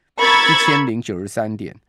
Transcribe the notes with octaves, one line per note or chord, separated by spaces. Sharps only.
A#4 B5 C#6 E6 G#6 A6